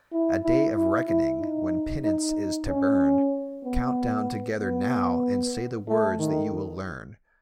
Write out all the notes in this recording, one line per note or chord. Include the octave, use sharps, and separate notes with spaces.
E4
E4
E4
E4
D#4
D#4
C#4
B3
B3
A3
D#3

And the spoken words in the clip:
A day of reckoning when penance is to burn. Count down together now and say the words that you will learn.